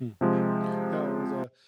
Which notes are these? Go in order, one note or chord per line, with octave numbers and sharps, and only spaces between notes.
C3 F3 G#3